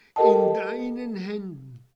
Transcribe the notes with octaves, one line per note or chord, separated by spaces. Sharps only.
G4 A4 A#4 D#5 G5 A5